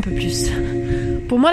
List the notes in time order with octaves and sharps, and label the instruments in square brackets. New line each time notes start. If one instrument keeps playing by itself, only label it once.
[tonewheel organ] A#2 C#4 F4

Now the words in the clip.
peu plus. Pour moi,